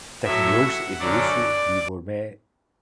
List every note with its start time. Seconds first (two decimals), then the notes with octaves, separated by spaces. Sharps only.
0.24 A2 F#3 E5
0.62 F#5
0.99 F#2 D3 F#3 D5